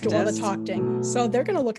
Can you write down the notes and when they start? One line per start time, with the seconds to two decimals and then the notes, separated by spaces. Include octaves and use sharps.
0.02 A2 E3 A3
0.75 B2 F#3 A3